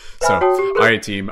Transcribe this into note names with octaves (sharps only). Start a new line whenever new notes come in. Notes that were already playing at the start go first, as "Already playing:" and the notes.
B4 C5 E5 G#5 B5 F6
F#4 C#5 G5 A5 D#6
G4
G#4 A#4 B4 C6 F#6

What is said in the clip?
So, all right, team.